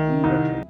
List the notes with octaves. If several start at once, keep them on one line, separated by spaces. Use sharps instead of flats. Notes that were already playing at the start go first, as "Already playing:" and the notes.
Already playing: D#3
C2 D#4